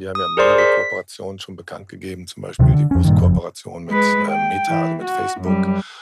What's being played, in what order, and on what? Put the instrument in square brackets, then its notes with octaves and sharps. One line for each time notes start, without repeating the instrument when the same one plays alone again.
[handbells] D#6
G#4 A#4 C5 D5 C6
B6
[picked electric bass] D2 C3 D#3 F#3
D3
F2 C#4
G2 A#2 D#3
F#1 F2
[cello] G#3 B4
G5
E3
F#4
F#2 G3